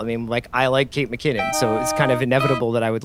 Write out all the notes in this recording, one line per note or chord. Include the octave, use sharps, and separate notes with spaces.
E5 G5
D#4
E4 D#5 E5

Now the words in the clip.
I mean, like I like Kate McKinnon, so it's kind of inevitable that I would